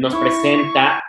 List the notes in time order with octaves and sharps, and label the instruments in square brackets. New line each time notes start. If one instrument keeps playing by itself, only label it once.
[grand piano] E4 [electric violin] C#6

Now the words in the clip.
nos presenta